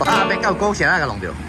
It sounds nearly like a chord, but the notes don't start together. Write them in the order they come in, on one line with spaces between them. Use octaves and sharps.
D4 F#3 A3 A#3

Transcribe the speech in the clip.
啊，阿伯够高险那个弄掉？